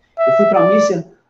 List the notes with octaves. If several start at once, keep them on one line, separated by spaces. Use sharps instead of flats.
E5
D5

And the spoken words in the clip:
Eu fui para a missa,